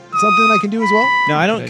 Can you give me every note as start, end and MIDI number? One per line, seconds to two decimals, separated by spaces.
0.14 0.61 87
0.82 1.34 83